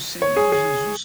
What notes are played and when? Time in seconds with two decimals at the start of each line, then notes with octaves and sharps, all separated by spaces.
0.22 C#5
0.37 G#4
0.52 G#4